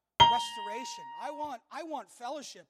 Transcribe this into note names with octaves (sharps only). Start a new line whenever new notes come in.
A#5 G7